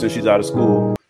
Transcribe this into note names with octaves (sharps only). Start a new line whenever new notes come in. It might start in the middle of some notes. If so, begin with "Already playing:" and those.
Already playing: C#3 E3
A#2 G3 A#3 D#4 G#4